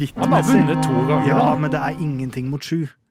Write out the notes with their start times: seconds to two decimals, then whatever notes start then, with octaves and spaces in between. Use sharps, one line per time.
0.16 D#3 C4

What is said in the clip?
Han har vunnet to ganger, Ja, da. men det er ingenting mot sju.